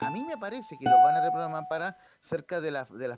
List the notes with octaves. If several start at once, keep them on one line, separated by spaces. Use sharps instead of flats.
A5
F#5